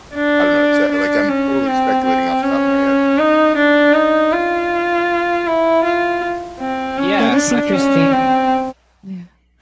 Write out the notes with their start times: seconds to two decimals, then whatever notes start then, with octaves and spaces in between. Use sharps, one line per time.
0.15 D4
0.91 D4
1.29 C#4
1.67 C4
2.05 C4
2.43 C#4
3.19 D#4
3.57 D4
3.94 D#4
4.33 F4
5.47 E4
5.84 F4
6.60 C4
6.98 C#4
7.36 D4
7.73 C#4
8.12 C4